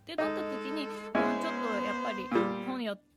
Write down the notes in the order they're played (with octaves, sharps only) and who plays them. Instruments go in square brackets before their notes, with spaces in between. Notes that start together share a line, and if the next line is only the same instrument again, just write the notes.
[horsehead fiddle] G#3 A4 [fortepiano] D#4
[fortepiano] G#3 C#4 E4 [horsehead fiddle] B3 C5
[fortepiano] A#2 G3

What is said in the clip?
ってなった時に、うん、ちょっとやっぱり本よ、